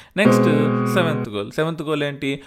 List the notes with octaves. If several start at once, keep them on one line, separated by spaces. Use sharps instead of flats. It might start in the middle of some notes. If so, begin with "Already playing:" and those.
B2 G#3 C4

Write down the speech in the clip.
Next seventh goal seventh goal ఏంటి?